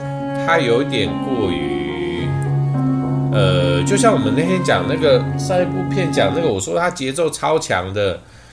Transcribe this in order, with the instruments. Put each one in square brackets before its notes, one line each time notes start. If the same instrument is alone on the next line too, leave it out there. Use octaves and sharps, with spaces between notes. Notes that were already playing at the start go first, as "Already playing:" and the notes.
Already playing: [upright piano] C#3 [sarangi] C#4
[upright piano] C#3
C#3
C#3
[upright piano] G#3 [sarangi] C4
[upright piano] F3
[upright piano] F3 [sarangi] F#4
[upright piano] F3 [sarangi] A#4
[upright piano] C#2 [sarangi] G#4
[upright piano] C#2 [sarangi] F#4
[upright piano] C4
C#2
C#2
[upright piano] C#3 [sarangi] A#4
[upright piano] C4
C4
[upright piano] C#3 [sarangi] C5
[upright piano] F2 [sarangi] A#4
[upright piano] F#1 [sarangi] G#4
[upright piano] C#3 [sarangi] F#4
[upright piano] C#3 [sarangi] G#4
[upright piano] C#3
F#3